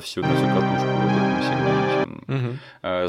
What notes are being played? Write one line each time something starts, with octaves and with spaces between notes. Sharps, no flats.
C3 D#3 G3 G5
G5
G#5
G#5
D5